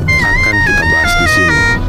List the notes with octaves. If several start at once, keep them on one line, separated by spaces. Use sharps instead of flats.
C6
A#5
C6
A#5
G#5
A#5
F5
D#5
A#4